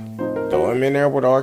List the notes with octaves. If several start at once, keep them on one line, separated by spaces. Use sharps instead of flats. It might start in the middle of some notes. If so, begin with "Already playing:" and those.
Already playing: A2
F3 C4 D#4 C5
A#4
F3 F#4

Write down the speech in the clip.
throw him in there with R.